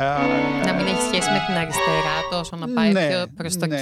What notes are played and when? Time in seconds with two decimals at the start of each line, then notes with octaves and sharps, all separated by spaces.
0.15 B3 C#4 D#4 A4
0.76 A3 B3 F6
1.17 G#4 E5 F#5 G#5
1.70 G4 C#5 A#5 B5 A#6